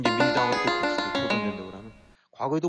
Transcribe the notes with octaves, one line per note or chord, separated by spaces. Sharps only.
F4
D4
B3
G#4
F4
D4
F4
C#4
G#3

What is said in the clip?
이제 민주당으로 이렇게 좁혀본다고 그러면 과거에도